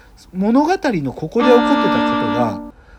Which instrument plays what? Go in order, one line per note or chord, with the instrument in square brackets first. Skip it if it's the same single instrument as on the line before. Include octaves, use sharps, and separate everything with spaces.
[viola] A#3 D4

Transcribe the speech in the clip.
物語のここで起こってたことが、